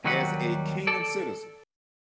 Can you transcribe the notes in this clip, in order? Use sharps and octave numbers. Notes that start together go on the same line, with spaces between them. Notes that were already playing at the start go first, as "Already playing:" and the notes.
D#2 D#3 F#3 G3 B4 F#5
A4 D5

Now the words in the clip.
as a kingdom citizen,